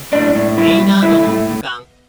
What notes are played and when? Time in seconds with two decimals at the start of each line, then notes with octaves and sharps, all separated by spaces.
0.13 A2 D4 D5
0.35 A2
0.58 G3 E4 E5
0.80 G3
1.02 A3 E4 E5
1.25 A2